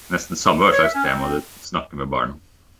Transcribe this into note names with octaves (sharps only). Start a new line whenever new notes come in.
C#5
E5
C#4
C4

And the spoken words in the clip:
Nesten samme hva slags tema du snakker med barn om.